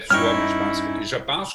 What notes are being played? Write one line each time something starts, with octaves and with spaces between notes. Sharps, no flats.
G2 C#4 D#4 E4 G5 C#6 F6